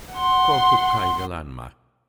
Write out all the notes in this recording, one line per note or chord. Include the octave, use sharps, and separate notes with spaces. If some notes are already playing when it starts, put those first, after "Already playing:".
F#5 C6